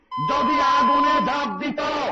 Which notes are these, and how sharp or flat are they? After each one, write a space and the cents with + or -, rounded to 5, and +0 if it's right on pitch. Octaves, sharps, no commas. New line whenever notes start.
C6 -45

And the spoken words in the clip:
যদি আগুনে ঝাঁপ দিত,